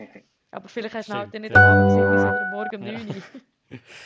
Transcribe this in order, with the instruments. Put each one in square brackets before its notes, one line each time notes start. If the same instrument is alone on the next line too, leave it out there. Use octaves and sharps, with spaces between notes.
[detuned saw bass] G2 [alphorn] B4 [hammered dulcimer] F#5